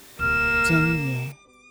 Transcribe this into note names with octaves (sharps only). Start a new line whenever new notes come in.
D1 C2 A#3 F6 E7